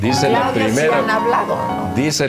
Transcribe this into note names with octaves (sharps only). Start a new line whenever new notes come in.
C3 F#3 C#4 G#5
F#5
G#5
F3 G#3 C#4 C#6
C#6
C6
A#5
C5
A#5
D#3 G#3 C#4 F#5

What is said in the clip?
dice la Claudio sí primera- han hablado, ¿no? Dice